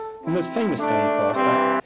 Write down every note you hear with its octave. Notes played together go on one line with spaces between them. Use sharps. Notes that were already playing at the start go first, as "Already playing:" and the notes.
Already playing: A4
C4 E4
A3 D4
G2 E3 G3 C4